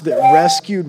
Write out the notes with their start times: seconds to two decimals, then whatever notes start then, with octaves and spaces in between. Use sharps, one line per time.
0.11 D#5
0.16 C#5
0.21 G5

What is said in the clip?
that rescued